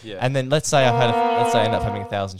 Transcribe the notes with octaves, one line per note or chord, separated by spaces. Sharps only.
A#3 B3